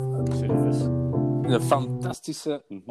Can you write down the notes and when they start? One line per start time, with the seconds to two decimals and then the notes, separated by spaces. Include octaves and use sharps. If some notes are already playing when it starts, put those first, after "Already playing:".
Already playing: C3
0.18 E2
0.49 D3 A3 C4 F4
0.81 E2
1.13 D3 A3 C4 F4
1.44 B2 E3